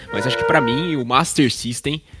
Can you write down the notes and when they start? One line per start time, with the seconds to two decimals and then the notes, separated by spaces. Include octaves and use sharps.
0.09 A#2 A#4
0.20 B4
0.30 A#4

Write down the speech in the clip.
mas acho que para mim o Master System